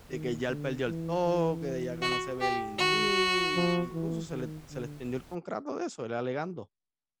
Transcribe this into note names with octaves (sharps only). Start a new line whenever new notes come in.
D#3
D3
E3
E3
F#4
G4
D#3 F#4
F3
E3
D#3
D3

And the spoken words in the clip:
De que ya él perdió el toque, de ya que no se ve el indín, incluso se le, se le extendió el contrato de eso, él alegando.